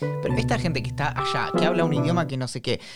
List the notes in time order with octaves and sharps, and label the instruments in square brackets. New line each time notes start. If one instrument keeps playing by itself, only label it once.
[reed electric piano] D3 B4 B5
C#2 B2 A5
G4 G5 D6 E6
F3 F#3 B3 F4 G#4 E5
E3 B3
B2 D4 E4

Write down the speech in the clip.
pero esta gente que está allá, que habla un idioma que no sé qué.